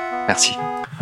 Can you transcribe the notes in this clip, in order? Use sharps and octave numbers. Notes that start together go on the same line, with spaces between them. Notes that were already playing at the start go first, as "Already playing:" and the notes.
Already playing: F4 E5 F#5
B3
G#4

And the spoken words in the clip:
Merci.